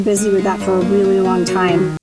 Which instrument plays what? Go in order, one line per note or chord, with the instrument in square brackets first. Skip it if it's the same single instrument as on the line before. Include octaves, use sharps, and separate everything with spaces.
[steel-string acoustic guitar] G#3
G#3
G2
A#3
A#3
A#3
F#3
D#3